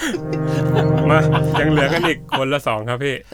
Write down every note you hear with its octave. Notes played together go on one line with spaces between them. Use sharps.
F2 C3 D#3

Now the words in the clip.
มายังเหลือกันอีกคนละสองครับพี่